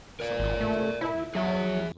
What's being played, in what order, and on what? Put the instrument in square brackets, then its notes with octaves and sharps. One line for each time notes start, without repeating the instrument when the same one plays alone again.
[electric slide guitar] A#4 D5
[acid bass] G#1
A3
E4
[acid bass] F#3 [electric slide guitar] G#4 E5